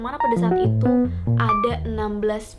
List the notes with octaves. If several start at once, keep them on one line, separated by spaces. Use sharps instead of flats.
A#5
F3
F#4
A2
B3
F2
A#2
D6
D#2